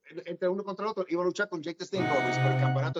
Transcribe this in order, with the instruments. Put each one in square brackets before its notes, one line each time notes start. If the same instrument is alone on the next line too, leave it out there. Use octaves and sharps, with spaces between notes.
[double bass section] C3 [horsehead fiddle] D#4 F#5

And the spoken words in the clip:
entre uno contra el otro iba a luchar con Jake the Roberts por el campeonato